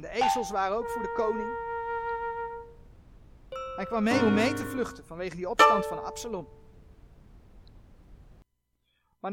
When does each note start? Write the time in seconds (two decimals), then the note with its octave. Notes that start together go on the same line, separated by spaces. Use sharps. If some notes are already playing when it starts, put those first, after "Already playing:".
0.21 G5 A5
0.82 A#4
3.52 C5 E6
4.11 G#2 C3 C4 D4 A#4 C#6 F#6
5.59 A4 D5 A5